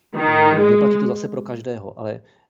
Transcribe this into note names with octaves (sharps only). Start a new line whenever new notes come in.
D#3
G#3